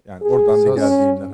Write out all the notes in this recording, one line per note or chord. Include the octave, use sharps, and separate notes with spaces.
G#4
C#4